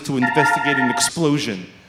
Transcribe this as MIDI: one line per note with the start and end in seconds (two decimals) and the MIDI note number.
0.22 1.08 77
0.22 1.08 81
0.22 1.08 82